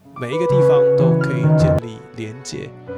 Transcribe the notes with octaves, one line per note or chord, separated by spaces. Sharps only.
D6
B4
C#3
C#4
F#4
E3
F6
D#3
F2